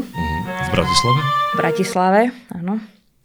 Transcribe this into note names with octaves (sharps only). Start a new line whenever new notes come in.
A#5
F#3
C6
D5
A#3